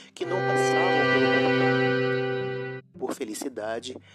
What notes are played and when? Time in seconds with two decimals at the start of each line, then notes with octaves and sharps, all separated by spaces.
0.25 C3 G4 B4